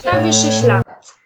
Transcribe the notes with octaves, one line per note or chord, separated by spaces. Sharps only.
C5
A2 C#5
A#2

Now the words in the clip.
Prawie 6 lat.